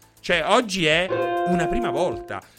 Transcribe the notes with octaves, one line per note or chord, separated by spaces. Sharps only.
F4 F#4 C5